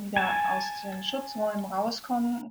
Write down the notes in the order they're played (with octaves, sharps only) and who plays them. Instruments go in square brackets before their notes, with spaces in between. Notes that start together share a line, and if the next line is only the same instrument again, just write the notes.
[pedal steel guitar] G#5 A5